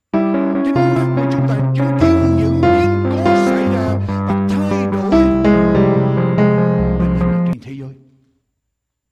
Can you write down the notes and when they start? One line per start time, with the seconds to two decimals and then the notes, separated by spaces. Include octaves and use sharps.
0.14 G3 E4
0.34 C#4
0.55 C#4
0.75 C3 F4
0.96 C3
1.17 C#4
1.38 C3
1.59 C3
1.79 C#4
2.00 F2 E4
2.21 C3
2.42 F2
2.63 G2 F4
2.84 G2
3.05 C4
3.25 G3 F4
3.46 C4
3.67 G2
3.88 G2
4.09 G2
4.30 G3
4.50 G2
4.71 G3
4.92 G3
5.12 C2 E4
5.33 C2
5.44 G#3
5.54 F3
5.75 C3 G3
5.96 C3
6.17 F3
6.37 C3 G#3
6.58 F3
6.79 C2
6.99 F3
7.21 F3